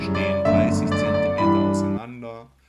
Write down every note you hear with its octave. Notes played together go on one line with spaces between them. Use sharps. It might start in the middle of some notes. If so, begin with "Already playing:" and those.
Already playing: F#2 C#3 G3 C#4 E4
D5
G1 F#2 D3 A3 E5
D5
D5
G2 E3 G3 D4 B5